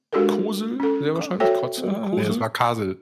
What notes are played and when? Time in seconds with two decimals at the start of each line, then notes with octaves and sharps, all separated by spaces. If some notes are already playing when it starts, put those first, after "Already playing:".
0.13 G#3 D4 F#4 G4 A4 A#4
0.80 C#4 A4
1.40 F#4 A4 C5 C#5 E5 G5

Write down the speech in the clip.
Kosel, sehr wahrscheinlich Kotzel, Nee, das Kosel war Kasel.